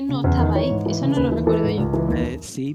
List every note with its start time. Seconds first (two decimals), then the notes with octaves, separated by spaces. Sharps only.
0.09 C#3
0.24 E2
0.40 D#3
0.55 E3 C#5
0.70 G#2
0.86 E3
1.01 C#3
1.17 D#2 B4
1.32 E3
1.47 E3 A4
1.63 G#2
1.77 C#2
1.94 E3
2.08 D#2